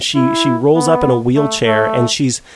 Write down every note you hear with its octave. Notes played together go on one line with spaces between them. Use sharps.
E4
B3
A3
A3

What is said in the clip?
she she rolls up in a wheelchair and she's